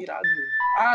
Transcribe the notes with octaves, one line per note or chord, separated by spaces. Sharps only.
A6
B5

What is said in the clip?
Irado. Ah,